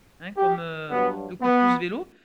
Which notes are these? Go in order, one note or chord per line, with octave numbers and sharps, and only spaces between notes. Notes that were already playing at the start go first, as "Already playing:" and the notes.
G4
G2 F#3 B3
B3